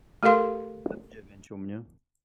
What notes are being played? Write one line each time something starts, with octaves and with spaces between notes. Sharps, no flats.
A3 G4 A4 A#4 F5 C6